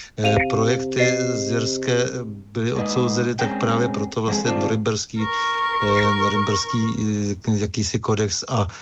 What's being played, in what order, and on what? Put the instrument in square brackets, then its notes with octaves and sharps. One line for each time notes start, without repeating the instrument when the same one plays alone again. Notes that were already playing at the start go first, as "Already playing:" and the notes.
[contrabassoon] C3 [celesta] F5 D#7 F7
[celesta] D#5 C7
[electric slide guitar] G#2 A#3 B4 D#5
G#3 C4 C#4 G#4 A#4 G5
F3 F#3 G#3 A3 C4 G#4
D#3 A3 C4 D4 F4 C5
[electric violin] A#4 C#6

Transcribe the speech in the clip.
eh, projekty zvěrské byly odsouzeny, tak právě proto vlastně norimberský eh, norimberský jakýsi kodex a